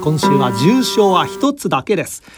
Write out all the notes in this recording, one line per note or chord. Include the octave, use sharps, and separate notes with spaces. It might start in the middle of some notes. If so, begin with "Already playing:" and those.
Already playing: F#3
G3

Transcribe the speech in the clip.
今週は重賞は一つだけです。